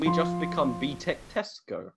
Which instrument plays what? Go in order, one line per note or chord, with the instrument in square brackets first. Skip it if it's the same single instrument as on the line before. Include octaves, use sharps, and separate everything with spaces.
[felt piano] F3 C6